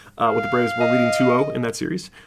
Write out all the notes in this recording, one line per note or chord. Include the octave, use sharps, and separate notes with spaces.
F5
D#5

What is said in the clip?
uh, with the Braves were leading 2 0 in that series.